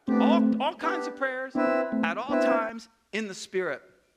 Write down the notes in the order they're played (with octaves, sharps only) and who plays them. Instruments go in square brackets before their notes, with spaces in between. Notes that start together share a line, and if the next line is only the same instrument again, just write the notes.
[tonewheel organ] A3 C4 [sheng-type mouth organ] B3 D4 G4
[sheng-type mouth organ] B3 D4 G4
[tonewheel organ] B3 D4 [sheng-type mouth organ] C4 E4 B4 E5
[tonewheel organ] A3 C4
[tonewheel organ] B3 D4 [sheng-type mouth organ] C4 E4 B4 E5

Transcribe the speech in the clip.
All, all kinds of prayers at all times in the Spirit.